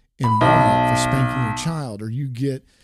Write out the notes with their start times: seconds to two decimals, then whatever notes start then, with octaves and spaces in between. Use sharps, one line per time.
0.24 B5
0.41 B1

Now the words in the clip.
in Walmart for spanking your child, or you get